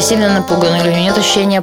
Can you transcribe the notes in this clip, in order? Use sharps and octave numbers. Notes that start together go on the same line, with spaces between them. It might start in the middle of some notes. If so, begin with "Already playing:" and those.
Already playing: F2 C#3 G3
E4
C4
G2 G3 C#4
C4
E4
E4
G2 F3 G#3 F4
G4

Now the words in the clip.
сильно напуган, или у него нет ощущения